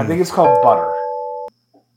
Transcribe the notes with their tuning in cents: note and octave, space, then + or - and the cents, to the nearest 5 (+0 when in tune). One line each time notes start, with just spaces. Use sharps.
B4 +0 D5 -20 A5 -25